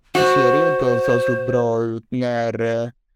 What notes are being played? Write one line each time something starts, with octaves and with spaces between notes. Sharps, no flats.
F#4 C5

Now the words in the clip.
ser ju inte ens så alltså bra ut när, eh,